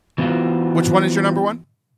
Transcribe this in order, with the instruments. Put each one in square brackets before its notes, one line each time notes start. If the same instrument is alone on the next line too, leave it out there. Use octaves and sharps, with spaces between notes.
[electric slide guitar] E3 B3 C4 F4 F#4